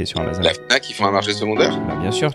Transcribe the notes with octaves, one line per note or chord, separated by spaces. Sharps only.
F#4 B4 D#5 A#6
G#2
F2 A2 D#3 C#4 F#4 G4
F#4